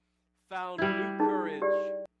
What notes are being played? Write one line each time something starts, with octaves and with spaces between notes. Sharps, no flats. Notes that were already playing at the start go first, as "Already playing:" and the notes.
G3 E4
D#4 G#4
G4 D5